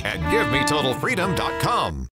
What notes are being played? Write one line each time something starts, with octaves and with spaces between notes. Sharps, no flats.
D4 A5
E4 A#4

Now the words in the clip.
at GiveMeTotalFreedom.com.